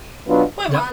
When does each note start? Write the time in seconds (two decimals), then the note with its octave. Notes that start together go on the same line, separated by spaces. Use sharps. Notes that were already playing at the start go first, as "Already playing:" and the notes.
0.27 B2 F#3 B3 D4 F4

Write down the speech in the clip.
会吗？